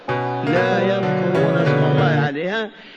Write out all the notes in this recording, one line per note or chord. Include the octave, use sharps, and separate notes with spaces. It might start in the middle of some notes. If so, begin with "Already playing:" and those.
B2 B3 C#4
A#3
B2 B3
G3
D3 F#3 D4
C#3 E3 C#4
A#3
B2 D3 B3
A#2 A#3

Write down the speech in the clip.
لا يذكرون اسم الله عليها